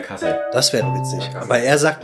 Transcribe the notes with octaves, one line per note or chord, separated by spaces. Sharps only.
E4 D5 D#5 F#5 G#6
C3 A5